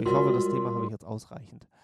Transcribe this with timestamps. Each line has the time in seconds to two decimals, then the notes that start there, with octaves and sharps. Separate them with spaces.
0.06 G3 G#3 F4 F#4 A#4 C6